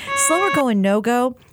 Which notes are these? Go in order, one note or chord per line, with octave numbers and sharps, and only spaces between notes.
C#5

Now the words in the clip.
Slower go and no go